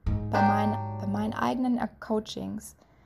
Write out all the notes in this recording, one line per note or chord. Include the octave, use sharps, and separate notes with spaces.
G#2
F#3 D4 G4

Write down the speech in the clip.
bei, mein, bei meinen eigenen Coachings,